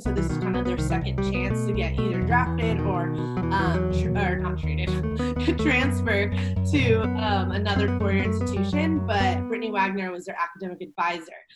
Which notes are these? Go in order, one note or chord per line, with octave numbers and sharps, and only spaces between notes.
C2 B3
E3
B2 D#3
F#3
C2 B3
B3
C2 D#3
E3
C2
G3
C2
B3
B2 A3
C2
B2 A3
F#3
E2
E3
E2 E3
E3
B2
D#3
B2
B2
F#3
E2 E3
E3
E2
F#3
D#2
D#2
D#2
D#2
D#2 F#3
A3
D#2
B3
D#2 B3
B3
D#2 A3
B3
F#2
F#2
F#2
F#2
F#2
F#2 B3
F#2
F#2
F#2 C4
B3
F#2 A3
G3
B3
F#2 A3
B3
F#2
G3
F#2 F#3
F#2
F#2 B3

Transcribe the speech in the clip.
So this is kind of their second chance to get either drafted or um, tr- mm-hmm. or not traded, transfer to mm-hmm. um, another four-year institution. But Brittany Wagner was their academic advisor.